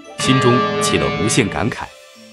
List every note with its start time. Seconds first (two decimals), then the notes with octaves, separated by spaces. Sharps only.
0.20 E2 A2 D3 G#3 D5